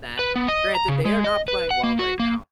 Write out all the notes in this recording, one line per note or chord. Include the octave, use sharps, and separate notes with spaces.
B4
B3
D#5
A#5
C#3
G#3
D#5
B4
F#5
A#3
F#4
A#3